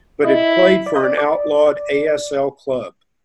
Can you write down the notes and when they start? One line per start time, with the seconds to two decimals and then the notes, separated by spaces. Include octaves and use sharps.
0.23 E4 D#5
0.86 D5
0.96 D#5
1.04 D5
1.18 D5